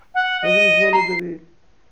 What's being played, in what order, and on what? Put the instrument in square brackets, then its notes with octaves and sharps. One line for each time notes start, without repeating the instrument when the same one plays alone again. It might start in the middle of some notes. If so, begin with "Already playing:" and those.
[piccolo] F#5
D#5
[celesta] A#5 [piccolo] C7